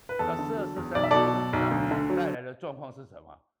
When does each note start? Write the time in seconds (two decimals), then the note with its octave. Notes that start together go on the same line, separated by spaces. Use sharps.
0.09 B4
0.19 E2 A4
0.39 D3
0.57 F#3
0.76 E2
0.95 B1 D5
1.04 E5
1.11 B2 A4 D5
1.34 F#3
1.53 B1
1.71 D2
1.91 D3
2.10 F#3